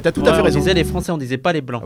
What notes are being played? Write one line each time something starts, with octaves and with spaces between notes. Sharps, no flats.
D2 G3 D4 F#4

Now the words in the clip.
T'as tout à fait on raison. disait les Français, on disait pas les blancs.